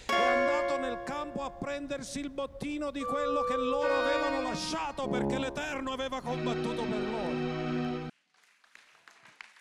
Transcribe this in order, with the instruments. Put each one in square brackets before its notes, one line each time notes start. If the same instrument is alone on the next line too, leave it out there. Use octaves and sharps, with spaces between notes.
[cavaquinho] F4 C#5
[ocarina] B4 [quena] D6
[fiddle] D#4 F5 [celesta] C#5 A#5 F#6
[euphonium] C#2
[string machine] D#3 B3 F#4 D#5 G5 E6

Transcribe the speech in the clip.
è andato nel campo a prendersi il bottino di quello che loro avevano lasciato perché l'Eterno aveva combattuto per loro.